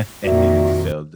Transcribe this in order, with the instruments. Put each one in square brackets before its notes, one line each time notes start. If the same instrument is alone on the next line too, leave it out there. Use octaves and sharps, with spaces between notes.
[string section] F2 A#2 D#3 [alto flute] F#4 [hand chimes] D5 E5